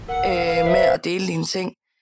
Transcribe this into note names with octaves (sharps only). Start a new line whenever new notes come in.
A#4 F#5
F5
B4 F5
C5 E5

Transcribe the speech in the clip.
øh, med at dele dine ting.